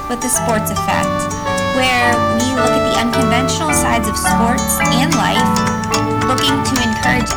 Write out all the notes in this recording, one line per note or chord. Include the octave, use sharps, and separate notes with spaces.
F#2 E3 G#3 E5
D3 F#3 B3 D4 D5
G#2 F#3 B3 C#5
F#2 D3 A3 C#4 E4 D5
D3 A3 D4 A4 E5
F#2 E3 B3 F#4 A4 E5
D2 D3 G#3 B3 E4 D5
D2 D3 F#3 A3 C#5
E3 G#3 B3 D4
G#2 F#3 A3 B4
A2 G#3 D4 A4
F#2 D3 A3
C#3 F#3 A3 D4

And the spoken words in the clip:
with The Sports Effect, where we look at the unconventional sides of sports and life, looking to encourage